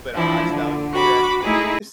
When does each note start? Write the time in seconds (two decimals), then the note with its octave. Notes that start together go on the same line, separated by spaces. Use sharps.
0.13 E3 F3 D4 E4
0.47 D3
0.92 F#4 B5 D6
1.44 A3 D#4 E4 G#4